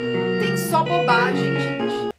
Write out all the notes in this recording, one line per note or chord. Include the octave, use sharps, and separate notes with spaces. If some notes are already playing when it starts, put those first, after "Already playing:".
Already playing: B2 A#4
F#3
C#2
C#2
D#2 B4
F#3 B4
A#4
G#4
C#3 A#4
C#4
A#2 G#4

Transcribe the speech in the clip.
tem só bobagem, gente.